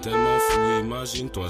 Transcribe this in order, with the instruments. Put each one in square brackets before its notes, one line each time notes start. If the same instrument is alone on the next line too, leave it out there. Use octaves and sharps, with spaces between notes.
[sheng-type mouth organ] A4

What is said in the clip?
tellement fou, imagine-toi